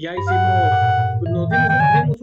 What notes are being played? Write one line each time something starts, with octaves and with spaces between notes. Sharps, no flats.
G2
F5
F#5
A2
A#2
E3
D#3 G5
C#3 G5
D3 G#5